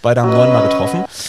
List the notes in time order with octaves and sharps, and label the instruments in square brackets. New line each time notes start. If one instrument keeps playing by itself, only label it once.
[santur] F#3 [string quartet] C#4 B4 D#5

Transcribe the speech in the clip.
Beide haben neunmal getroffen.